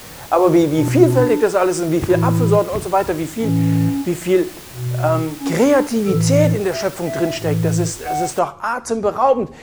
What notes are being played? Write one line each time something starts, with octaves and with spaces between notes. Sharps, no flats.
B2 D4
D4
A2 E3 E4
A2 E3 C#4
B2
C#4
D4
A2 E3 A4
D5
E5
E5
A2 E3
F#5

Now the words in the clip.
Aber wie, wie vielfältig das alles ist, wie viele Apfelsorten und so weiter, wie viel, wie viel ähm, Kreativität in der Schöpfung drinsteckt, das ist, das ist doch atemberaubend.